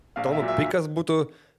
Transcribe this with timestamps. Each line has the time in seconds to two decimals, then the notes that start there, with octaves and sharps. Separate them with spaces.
0.16 A#1 F5
0.32 E5
0.40 A#2 F#3
0.48 E5